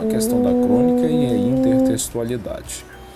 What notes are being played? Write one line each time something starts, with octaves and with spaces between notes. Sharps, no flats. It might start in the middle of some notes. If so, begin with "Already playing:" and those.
Already playing: A3
B3
B3
B3
C4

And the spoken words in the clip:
a questão da crônica e a intertextualidade.